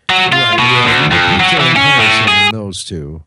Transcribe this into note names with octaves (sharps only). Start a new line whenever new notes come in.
F#3
F4
B2
D2
F2
F#3
E3
C#4
A2
G#4